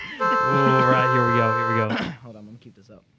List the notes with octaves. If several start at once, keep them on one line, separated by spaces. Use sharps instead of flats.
A4 C5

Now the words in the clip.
All right, here we go. Here we go. Hold on, I'm gonna keep this up.